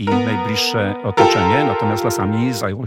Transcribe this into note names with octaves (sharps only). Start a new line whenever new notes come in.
B3 A#4
F4 G4 A4 A#4